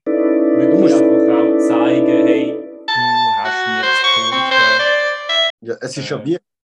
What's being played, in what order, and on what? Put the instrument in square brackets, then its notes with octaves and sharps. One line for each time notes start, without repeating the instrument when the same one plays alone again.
[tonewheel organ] C#4 D#4 E4 A4 B4 D5
[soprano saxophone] A5
F#4
C5
C#6
C4
C5
D5
E5